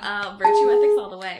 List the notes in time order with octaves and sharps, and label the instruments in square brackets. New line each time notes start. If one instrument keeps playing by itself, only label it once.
[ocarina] G#4 [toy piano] A5